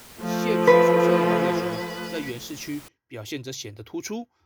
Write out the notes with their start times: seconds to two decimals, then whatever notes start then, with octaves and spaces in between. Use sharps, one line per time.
0.21 F3 A3
0.67 B4